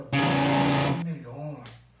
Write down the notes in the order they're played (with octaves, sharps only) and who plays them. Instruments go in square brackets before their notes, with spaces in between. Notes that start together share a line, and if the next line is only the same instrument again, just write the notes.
[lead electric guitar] E2 C#3